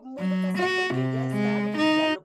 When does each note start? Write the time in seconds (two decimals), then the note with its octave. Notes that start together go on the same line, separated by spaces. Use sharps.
0.19 F#3
0.58 F#4
0.94 C3
1.33 G#3
1.78 D#4